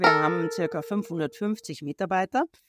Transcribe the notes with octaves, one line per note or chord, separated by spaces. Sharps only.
A4 A#4